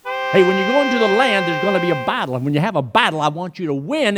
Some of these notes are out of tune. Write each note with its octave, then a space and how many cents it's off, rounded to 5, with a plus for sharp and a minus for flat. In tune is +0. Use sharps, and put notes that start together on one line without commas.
G4 +0 C5 +0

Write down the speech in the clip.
hey, when you go into the land, there's going to be a battle. And when you have a battle, I want you to win.